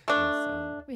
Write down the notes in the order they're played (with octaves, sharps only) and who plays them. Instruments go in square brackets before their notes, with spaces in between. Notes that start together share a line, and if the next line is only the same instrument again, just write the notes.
[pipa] A3 D4